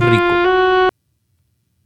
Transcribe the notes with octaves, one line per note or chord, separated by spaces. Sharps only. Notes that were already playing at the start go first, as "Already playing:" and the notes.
Already playing: F4
F#4